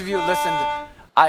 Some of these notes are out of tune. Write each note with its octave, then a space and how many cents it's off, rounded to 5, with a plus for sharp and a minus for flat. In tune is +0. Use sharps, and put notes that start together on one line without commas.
D4 +10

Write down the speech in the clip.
of you who listened, I